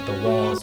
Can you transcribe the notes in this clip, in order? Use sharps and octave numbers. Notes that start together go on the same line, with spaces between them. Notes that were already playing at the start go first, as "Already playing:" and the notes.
Already playing: C#4
F#4
A3 F#4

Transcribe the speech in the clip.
the walls